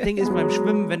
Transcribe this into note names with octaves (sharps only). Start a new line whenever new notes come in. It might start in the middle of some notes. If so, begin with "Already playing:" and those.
F#3 G#3 B3